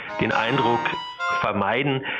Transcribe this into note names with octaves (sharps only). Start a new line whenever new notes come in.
G#3 D#4
C#4
D#3 F3 A#5
B5
C5 F5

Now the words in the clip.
den Eindruck vermeiden,